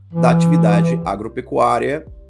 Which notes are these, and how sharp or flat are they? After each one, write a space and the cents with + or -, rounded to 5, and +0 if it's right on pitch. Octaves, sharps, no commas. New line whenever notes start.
E3 +30